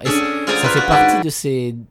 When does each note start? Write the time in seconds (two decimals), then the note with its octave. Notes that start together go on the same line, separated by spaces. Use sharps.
0.05 C#4 D4 G#4 A4
0.47 F4 G#4 C5 D5 G#5 A#5
0.63 F4 B4 G#5
0.77 F#4
0.91 G#2 G#3 B4 D5